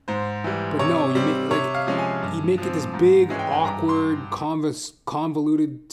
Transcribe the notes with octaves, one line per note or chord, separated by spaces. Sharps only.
G#2 C5
E3 G3
C3 C#5
G3 C4
C3 C#5
F5
F3 G#3 C#4
G#5
G2
F3 C4
G#2
E3 G#3 C#4
G5
G#5
G2 A#5
C6